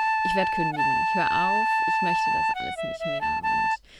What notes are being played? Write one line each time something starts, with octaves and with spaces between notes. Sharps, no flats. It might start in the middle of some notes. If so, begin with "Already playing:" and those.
Already playing: A5
F#5
A5
F#5
E5
E5
A5
A5